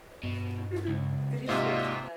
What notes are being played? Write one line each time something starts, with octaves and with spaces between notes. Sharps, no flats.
G2 B2
C#2
G#2 C3 A#3 F4 F#4 D#5 E5